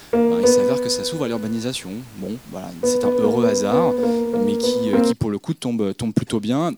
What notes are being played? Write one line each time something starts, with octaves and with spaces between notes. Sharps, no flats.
A#3
B3
B3
B3
A#3
B3
B3
B3
A#3
A#3
B3
A#3 C4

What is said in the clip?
ben, il s'avère que ça s'ouvre à l'urbanisation. Bon, voilà, c'est un heureux hasard, mais qui, euh, qui pour le coup tombe, tombe plutôt bien.